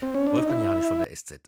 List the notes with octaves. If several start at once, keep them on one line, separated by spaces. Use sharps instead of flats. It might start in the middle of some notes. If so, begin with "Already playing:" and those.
C4
C#4
D4
D#4
E4